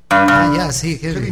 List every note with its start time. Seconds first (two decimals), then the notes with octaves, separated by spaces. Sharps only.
0.11 G2
0.28 G2